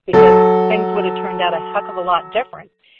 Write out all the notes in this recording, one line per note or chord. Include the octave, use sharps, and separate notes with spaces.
F#3 A4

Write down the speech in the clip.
because things would have turned out a heck of a lot different.